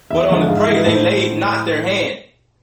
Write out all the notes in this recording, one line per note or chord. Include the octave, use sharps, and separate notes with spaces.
E2 E5
D3 F3 G#3
G#2 F5
E5
E3 G#3 G#4
B4
A2 A4
C5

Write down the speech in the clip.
But on the prey they laid not their hand.